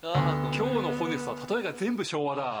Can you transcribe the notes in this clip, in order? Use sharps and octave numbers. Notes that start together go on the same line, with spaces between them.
D2 B3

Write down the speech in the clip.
ああ、ごめん。今日のホネストは例えが全部昭和だ。